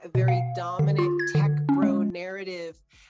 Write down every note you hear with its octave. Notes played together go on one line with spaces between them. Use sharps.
B2
F5
D3
F4
G#6
D3
C#4
G#3